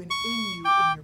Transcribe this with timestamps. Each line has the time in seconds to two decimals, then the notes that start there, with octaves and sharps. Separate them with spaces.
0.11 C#6
0.65 G5 D6